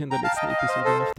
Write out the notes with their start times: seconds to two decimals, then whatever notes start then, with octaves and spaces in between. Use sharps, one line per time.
0.11 G5 A#5
0.24 F5 A5
0.36 D#5 G5
0.49 D#5
0.59 F5
0.68 C5 D#5
0.85 A4 C5